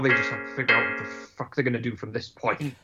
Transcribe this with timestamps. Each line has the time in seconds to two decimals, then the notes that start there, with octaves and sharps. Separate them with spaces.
0.09 A#3 C#4 G#4 C5
0.69 A#3 C#4 G#4 C5